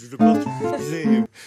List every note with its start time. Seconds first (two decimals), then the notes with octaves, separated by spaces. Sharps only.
0.19 A3 D#4 F5
0.34 D4 G#4
0.46 C3 A5
0.60 F4 A4
0.79 F#4
1.04 A3 A#3 C4